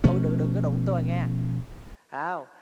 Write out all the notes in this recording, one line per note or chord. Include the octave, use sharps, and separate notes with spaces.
B2 F3 A3 C#4